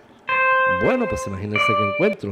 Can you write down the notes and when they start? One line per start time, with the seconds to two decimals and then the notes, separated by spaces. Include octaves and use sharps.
0.29 C5
1.56 D5